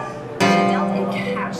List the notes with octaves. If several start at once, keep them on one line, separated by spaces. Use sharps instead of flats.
F3 G3